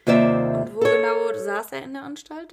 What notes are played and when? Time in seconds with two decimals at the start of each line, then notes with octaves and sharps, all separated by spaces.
0.07 D#2 C3 F4 C5 D5 E5
0.81 A4 C#5